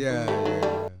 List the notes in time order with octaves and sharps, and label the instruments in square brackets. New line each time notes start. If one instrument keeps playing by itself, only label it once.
[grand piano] D#3
[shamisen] G3 [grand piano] A3
[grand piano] D#3 [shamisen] F#3
[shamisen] G3 [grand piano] A3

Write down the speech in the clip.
Iya, iya, iya.